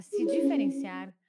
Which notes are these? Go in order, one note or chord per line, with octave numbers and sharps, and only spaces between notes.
G#4
E4
C#5
E4
C#4